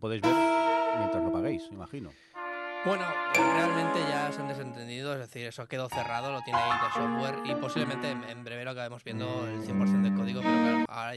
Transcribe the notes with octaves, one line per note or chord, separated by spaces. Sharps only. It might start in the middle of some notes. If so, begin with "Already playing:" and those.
E4 A#4
D4 F4
G#3 C#4 E4 B4 D7
G#5 A#5
F5 G#5 B5 C6 F#6
C6 C#6 D#6 E6 A6
A#3 G#4
D4
B2
A2
G2
A#3 D#4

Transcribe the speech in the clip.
podéis ver mientras no paguéis, imagino. Bueno, eh, realmente ya se han desentendido, es decir, eso quedó cerrado, lo tiene ahí de software y posiblemente en, breve lo acabemos viendo el 100% del código, pero claro, ahora